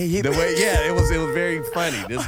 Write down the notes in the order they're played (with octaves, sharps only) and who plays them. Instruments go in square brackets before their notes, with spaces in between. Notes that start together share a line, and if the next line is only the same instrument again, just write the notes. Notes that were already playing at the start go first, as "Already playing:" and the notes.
[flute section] A4 A#4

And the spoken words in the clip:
he- the way yeah, it was it was very funny. This